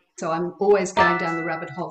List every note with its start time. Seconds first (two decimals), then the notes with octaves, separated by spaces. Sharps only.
0.97 E5 F#5 A#5 D6 A6